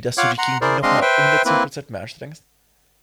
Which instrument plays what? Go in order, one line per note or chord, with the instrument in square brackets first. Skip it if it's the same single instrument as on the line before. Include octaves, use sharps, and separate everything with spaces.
[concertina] F4 C#5 F5 F#5 D6
F#5 A#5 C6
E4 G#4 A#4 C5 D5
G#3 C4 D4 D#5 F5 C6
B4 C5 E5 G5
A#3 C4 E4 B4